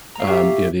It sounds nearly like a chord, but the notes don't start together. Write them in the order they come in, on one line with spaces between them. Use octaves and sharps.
A#5 F5 F#4 G4 E5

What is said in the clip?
um, you know the